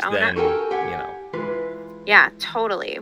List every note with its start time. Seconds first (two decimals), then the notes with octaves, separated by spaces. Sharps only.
0.36 F#4 G4 A4 A#4 G5 G#5
0.71 G4 F#5 G#5
1.33 E3 G#3 F4 B4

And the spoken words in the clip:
own up. then you know yeah, totally.